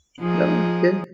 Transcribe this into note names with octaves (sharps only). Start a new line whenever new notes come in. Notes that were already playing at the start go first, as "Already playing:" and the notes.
F3 D#4 G#4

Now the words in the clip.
כן?